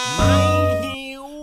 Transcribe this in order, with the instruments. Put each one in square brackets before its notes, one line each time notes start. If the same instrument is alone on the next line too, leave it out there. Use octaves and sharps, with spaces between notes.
[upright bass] F#2 B3 [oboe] D#5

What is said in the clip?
ไม่หิว